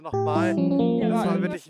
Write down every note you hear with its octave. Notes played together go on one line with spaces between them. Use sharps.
A2 G4
G3 E4
F3 C#4
C#4
F3 A#3
F3 A3
F3 G3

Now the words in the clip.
nochmal, Ja, das war, wirklich